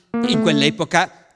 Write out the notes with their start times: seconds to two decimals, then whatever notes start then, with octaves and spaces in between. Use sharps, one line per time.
0.14 A#3
0.24 B3
0.34 A3